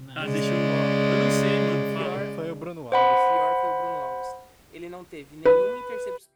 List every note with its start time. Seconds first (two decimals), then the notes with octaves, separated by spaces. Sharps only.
0.23 C#3 G#3 D5
2.92 C5 F#5 B5
5.45 B4